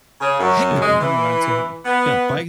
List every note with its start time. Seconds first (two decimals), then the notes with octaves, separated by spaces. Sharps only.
0.20 C#3
0.39 F#2
0.81 G#3
1.00 E3
1.85 B3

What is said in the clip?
Hängen still im. Kämmerlein zu hocken. Ja, bei